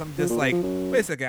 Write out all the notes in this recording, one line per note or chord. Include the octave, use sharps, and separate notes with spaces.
F3
A#2
C3
F3
F#2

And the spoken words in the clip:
I'm just like, wait a second.